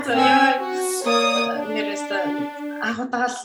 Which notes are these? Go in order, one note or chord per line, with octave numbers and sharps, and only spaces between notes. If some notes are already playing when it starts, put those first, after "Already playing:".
C4 C#4 G5 G#5 E6
F#4
A#3 C#5 D5 D#6
D4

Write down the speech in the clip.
за яа нэрэст анхудаал